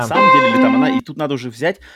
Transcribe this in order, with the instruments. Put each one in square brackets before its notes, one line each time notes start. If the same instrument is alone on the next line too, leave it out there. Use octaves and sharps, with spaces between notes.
[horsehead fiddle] C5
C4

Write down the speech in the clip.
На самом деле ли там она, и тут надо уже взять